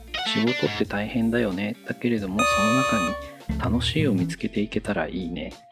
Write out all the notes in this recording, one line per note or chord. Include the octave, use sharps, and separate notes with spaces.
D#5 F#5
A3
D4
G#2
D5 C#6 D#6
C#2 F3 A3
D#2 A#2
A2 G3
E3 C#4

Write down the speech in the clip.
仕事って大変だよねだけれどもその中に楽しいを見つけていけたらいいね